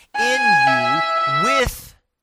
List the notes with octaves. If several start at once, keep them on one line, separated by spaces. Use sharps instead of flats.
G#5
E5
E5